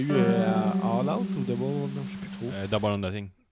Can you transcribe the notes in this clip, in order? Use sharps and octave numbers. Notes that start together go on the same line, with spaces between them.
F#3 G3